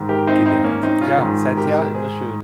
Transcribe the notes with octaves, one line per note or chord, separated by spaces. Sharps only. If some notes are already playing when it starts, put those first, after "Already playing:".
Already playing: G#2 D#3
G4 A#4
C4 D#4
C4 D#4
A#3 C#4
C4 D#4
C#4 F4
G#2 D#3 F4 G#4
G4 A#4
G#4 C5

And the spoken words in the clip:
gelernt. Ja, seither. das ist ja immer schön.